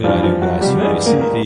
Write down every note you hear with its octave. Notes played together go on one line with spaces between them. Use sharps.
G2 E3 F3 G3 F4
F3 F4
F#3 F#4
G3 G4
G2 E3 G3 G#3 G#4
A#3 A#4
A#4